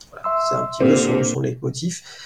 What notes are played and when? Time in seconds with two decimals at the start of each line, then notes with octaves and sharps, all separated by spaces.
0.24 E5 C6 E6
0.80 A#2 D3 C4 D4 G4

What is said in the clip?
Voilà, c'est un petit peu son, son leitmotiv.